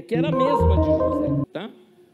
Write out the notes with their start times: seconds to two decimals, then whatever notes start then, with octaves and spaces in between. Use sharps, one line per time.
0.15 E3
0.32 C5
0.47 A#4
0.60 E2
0.77 D#4
1.00 C5
1.12 D4
1.27 C#3